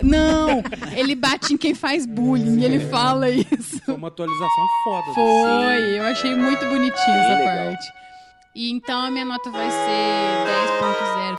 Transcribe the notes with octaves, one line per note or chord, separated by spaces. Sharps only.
C4
D3
C#6
A#5
A5
G#5
G#5
F6
A6
E5
C#5
F#5
B4
E3 C#4 G#4
G#3 D#4 C5
A#4 D#5 B5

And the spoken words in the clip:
Não! Ele bate em quem faz bullying e ele fala isso. Foi uma atualização foda. Foi, Sim, eu achei é, muito bonitinha bem essa legal. parte. E então a minha nota vai ser 10.0.